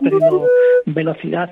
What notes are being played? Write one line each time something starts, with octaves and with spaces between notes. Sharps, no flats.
C#4
G4
E5
F#4
B4